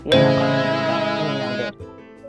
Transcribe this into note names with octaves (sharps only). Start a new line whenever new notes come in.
A2 C#3 E3 G#3 E4 C5